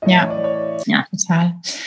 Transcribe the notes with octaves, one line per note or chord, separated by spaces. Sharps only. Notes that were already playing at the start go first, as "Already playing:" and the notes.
A2 E3 A3 D#5
C#5
D5
C#5